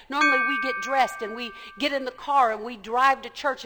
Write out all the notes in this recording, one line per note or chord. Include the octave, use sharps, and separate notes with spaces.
D6 G6 C#7 D#7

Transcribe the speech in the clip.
Normally we get dressed and we get in the car and we drive to church